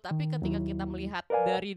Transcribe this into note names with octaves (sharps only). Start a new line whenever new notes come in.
D#3
D#2 F#3 E4
A#4 B4 D5 F5 G#5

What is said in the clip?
tapi ketika kita melihat dari